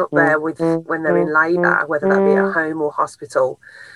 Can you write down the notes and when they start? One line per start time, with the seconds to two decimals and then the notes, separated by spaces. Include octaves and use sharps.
0.13 D3
0.60 E3
1.08 F3
1.55 F3
2.04 G3